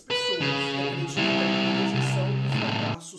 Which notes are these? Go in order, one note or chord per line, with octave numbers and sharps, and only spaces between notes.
B4
C#3
G3 E4
C2
C#2 A2